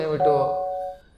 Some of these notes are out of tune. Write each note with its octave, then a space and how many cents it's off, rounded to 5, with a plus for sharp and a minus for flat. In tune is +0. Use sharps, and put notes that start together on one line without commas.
C#5 +20 F#5 +0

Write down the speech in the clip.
ఏమిటో